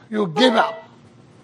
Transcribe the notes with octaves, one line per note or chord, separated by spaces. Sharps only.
G#4
A#4
E5